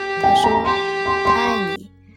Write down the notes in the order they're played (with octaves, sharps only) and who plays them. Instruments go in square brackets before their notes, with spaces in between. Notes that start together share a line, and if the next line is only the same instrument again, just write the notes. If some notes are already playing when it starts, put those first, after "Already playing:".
Already playing: [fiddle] G4
[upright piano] G5
G#5
A#5
A#5
[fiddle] G4 [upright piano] C6
[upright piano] C6
C6
C#6